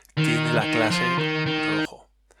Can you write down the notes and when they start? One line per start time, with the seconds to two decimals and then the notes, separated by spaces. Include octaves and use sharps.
0.18 D#3
0.61 D#3
0.90 F3
1.18 D#3
1.46 D#3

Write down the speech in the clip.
tiene la clase rojo.